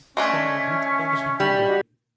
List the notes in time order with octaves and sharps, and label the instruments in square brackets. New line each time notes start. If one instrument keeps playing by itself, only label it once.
[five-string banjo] G#3 A3 D4 [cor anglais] C#4 [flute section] E5 G#5
[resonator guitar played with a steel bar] G3
[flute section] F#4 D5 D#5